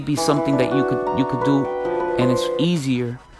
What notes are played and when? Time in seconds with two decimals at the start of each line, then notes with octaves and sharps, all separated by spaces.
0.17 E3
0.36 E3
0.53 D4
0.71 F#4
1.06 A#5
1.41 B4
1.65 G5
1.85 F3
2.00 B4
2.21 C5